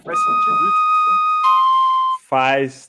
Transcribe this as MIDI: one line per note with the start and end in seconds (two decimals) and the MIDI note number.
0.13 1.62 87
1.43 2.13 84